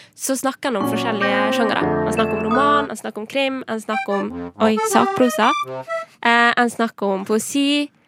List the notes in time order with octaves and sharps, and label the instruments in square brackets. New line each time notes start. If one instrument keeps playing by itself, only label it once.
[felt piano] A#2 C#4 [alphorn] F#3 [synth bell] C#6
[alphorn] C4 [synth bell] D6 G6 A#6
[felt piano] F2 D3 [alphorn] A3
[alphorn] A3 [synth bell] E7
[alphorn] A3 [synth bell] D#6 F#6
[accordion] G5
D5
F2
G#2
A4
G4
D#5
D6
C3
E5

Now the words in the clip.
så snakker han om forskjellige sjangere. Han snakker om roman, han snakker om krim, han snakker om oi, sakprosa. Eh, han snakker om poesi.